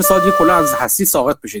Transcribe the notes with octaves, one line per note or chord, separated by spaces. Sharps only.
D5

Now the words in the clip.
سال یه کلا از هستی ساقط بشه.